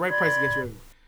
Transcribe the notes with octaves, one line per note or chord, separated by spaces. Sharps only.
D5 B5 C6 G#6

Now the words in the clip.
right price, he gets you whatever you want.